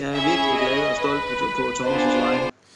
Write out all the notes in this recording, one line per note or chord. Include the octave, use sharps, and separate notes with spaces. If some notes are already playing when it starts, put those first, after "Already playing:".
C#4 E4 G#4 E5
D#5
B4
B3 D4 F4 G#4 C5